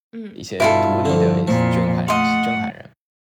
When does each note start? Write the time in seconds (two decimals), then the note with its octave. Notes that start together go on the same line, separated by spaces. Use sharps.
0.60 G2 B2 E4 F4 A4 D5
1.05 F2 D3
1.48 F2 A#2 F3
2.08 A3 F4 D#5 F#5 C6